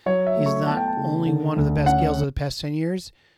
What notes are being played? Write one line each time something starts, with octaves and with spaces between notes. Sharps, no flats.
F#3 C#5
E5
A3
C#6
B3 A5
G5
A5
C#3
D3
D2
C#4 F#5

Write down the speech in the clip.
He's not only one of the best Gaels of the past 10 years,